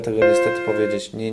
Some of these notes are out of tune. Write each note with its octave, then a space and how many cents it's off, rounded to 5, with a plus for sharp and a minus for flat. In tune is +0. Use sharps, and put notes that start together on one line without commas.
F4 +0 C5 +0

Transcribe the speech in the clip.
tego niestety powiedzieć. Nie,